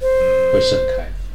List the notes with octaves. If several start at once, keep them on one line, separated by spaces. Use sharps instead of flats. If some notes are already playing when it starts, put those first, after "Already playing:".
C5